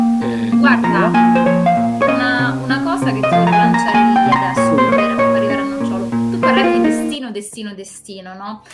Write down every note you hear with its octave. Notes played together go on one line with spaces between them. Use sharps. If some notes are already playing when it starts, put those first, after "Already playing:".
Already playing: A#3 G5
A#2
A#3
F3 A#5
A#3 G#5
C5
F3 C#5
F5
A#2
C#5
C#4 D#5
C3
C#4
C3
D#5
F3 F5
A#5
G#5
A#3
A#5
A#5
A#3 G#5
G5
C3
C6
A#5
A#2 C#5
C5
A#3 C#5
D#5
A#2 C#5
C#4
A#2
A#2
A#3 C5
G4
F4
A#3
D#4